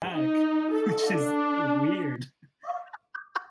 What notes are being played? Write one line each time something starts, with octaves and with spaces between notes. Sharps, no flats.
D#4
A4
D4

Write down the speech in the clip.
back, which is weird.